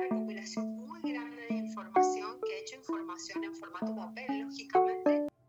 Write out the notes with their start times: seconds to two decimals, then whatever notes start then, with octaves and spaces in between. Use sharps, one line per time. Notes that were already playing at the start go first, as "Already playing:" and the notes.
Already playing: F#4 F#5
0.11 A3
0.57 A3
1.04 D4
1.50 A3
1.96 D4 F#4 F#5
2.43 A4
2.89 E4
3.36 E4
3.82 A3
4.29 C#4
4.75 F#4 A4 F#5
5.06 D4 D5